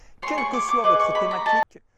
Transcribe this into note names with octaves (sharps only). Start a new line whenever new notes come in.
G#4 C#5 C6
C#6
D6
D6
G#4 B4 D#5 D6
C#6
B5
A#5
D#5 A5